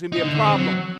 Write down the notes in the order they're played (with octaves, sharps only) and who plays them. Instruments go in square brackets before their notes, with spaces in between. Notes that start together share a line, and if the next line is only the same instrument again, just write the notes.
[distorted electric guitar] D#4
D3
D3
C4
F#3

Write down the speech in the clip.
going to be a problem.